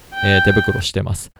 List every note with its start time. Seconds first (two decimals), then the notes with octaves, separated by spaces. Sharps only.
0.14 G5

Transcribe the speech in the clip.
えー、手袋してます。